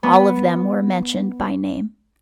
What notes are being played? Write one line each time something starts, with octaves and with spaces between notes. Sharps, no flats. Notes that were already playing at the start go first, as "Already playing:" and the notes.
B3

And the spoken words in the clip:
All of them were mentioned by name.